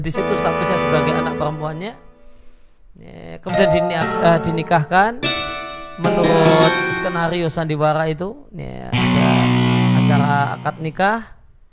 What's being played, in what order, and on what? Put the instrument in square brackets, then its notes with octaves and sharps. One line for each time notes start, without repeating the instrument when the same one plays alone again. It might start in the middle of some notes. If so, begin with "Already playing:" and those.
[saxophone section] E2 A3 B3 D5
[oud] F3 D#5
F#3 G3 A3
[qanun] D5 E5 F#5
G3 G#3
G3 E4 F4 D#5
F3 C#6
F#4 F#5 G5
[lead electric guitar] B2 F#3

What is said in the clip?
di situ statusnya sebagai anak perempuannya, ya, kemudian eh, dinikahkan menurut skenario sandiwara itu. Ya, ada acara akad nikah.